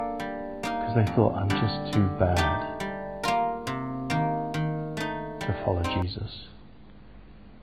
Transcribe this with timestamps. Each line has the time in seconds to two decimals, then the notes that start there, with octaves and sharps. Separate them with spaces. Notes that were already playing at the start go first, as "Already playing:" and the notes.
Already playing: A#3 D4 A4
0.20 G3
0.63 A#3 D#4 A#4
1.07 F2
1.50 D3 G3 D4
1.93 D3
2.37 A3 D#4 G4
2.80 G3
3.23 A#3 F4 A#4
3.67 C3
4.10 D#3 A#3
4.54 D#3
4.97 A3 D#4
5.41 G3
5.84 C4 D#4